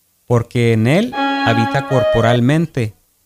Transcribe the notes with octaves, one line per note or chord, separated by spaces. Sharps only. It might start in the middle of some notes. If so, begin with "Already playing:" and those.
C#4 G#5
D#5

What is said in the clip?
porque en Él habita corporalmente